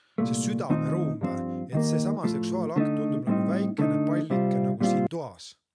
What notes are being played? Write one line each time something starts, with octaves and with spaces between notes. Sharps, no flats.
C2 A#2 A3
F2 D#3 A3 C4 D#4
G2 F3 C4
D#2 D#3 A#3
A2 F3 A3
D3 A3 D#4
A2 G3 C4 D#4
D3 A3 D#4
C3 G3 C4 F4
A#2 G3 C4 F4